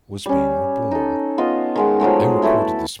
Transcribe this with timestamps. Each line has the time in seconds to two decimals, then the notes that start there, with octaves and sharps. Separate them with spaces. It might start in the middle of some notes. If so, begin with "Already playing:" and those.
0.26 G3 C#4
0.91 D#4 A4
1.38 B3 F4 D#5
1.76 D#3 G#3 F#5
2.00 F3 F#3 G#3 A3
2.42 A3 E4 A4 B4